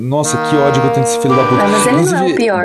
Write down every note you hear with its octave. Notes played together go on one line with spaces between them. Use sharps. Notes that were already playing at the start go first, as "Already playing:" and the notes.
D#3 A#3
D3 G4 B4 D6